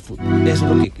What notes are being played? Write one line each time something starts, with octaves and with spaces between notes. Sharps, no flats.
G2 E3 B3 E4 F#4 F#5